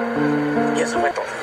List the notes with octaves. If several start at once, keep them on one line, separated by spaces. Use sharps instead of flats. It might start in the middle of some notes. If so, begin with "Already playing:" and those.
Already playing: A#3 C5
D3
A#3
F4